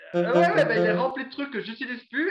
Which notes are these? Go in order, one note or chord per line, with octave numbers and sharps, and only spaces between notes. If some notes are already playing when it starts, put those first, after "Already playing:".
F3
F3
D#3
F3
F3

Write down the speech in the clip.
Ouais, ouais, bah, il est rempli de trucs que j'utilise plus.